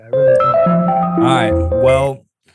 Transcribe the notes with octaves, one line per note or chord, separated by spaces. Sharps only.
C5
D5
E6
E5
F3
G5
D#6
E4
C5
E2
C5
C7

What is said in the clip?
I really don't. All right. Well,